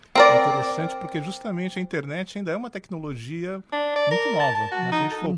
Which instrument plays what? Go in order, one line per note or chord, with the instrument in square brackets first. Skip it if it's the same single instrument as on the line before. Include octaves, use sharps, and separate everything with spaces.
[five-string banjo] C4 A#4 D5
[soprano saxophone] D4
D5
A#4
A5
A5
F#4
D#4
A4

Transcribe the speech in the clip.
é interessante porque justamente a internet ainda é uma tecnologia muito nova. Né? Se a gente for uhum.